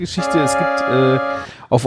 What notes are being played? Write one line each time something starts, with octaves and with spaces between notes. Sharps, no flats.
C#4 G#4 D5 F5 G#5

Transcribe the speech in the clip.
Geschichte. Es gibt äh, auf